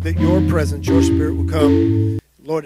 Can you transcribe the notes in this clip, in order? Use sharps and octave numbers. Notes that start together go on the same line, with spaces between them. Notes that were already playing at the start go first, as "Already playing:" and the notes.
Already playing: F2
D#3 F#3 A3 C4 D#4
F2 C#4 E4 G4
E2
F2
F#2 C#4 E4 A4
G#2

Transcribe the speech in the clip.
that your presence, your Spirit will come, Lord,